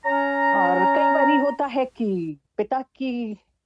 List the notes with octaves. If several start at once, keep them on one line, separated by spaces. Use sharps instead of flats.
C#4 A#5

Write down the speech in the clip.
और कई बार होता है कि पिता की